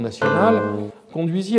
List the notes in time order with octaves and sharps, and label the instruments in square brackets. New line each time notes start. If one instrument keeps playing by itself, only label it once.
[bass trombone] G#2 [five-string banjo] A3 B4 [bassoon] C5 [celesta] D6 F#6